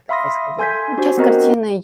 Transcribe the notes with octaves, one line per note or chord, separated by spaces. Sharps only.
E5 F5 B5 C6 D#6 A#6
A4 G#5 C6 G6 G#6 B6
D4 F#4 G4 C5
B3 C4 F#4 A#4 D#5 A#5